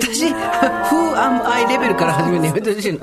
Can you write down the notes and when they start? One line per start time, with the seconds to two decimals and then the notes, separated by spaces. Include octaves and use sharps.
0.21 A2 E4
0.40 A#3 G4
0.47 F4
0.59 A2
0.72 F4
0.78 G3
0.97 A2 A4
1.16 A#3
1.23 A4
1.35 A2
1.48 A#4
1.54 G3
1.73 F2 C#5
1.81 A#4
1.88 G3 C#5
2.11 F2
2.30 C#3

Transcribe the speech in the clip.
私、who am I レベルから始めるのやめてほしいの。